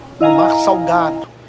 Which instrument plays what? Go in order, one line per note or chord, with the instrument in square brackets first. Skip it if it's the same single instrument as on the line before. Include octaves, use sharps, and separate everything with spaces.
[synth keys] E4 D#5 F5 G#5 A#5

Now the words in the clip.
no Mar Salgado